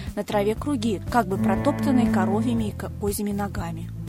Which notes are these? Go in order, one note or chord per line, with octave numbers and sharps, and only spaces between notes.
A2